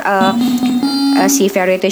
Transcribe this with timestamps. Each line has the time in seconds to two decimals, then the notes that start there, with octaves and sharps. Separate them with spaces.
0.21 A#3
0.41 B3
0.63 B3
0.83 C#4